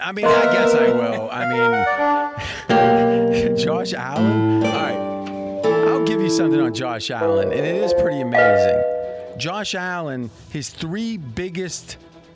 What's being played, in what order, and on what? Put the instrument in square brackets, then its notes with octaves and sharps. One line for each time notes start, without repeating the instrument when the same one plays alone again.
[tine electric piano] A#3 F#6 [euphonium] B3 [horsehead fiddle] A#4 E5 [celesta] D#5 C6
[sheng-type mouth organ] F5
A#4
F#5
D5
D4
[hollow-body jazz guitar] B1 A#3 G4
[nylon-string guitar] A2
G2 D5
E3 E4 A4
[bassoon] E3
D#2
D2
F3
[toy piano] B4 D#5 F5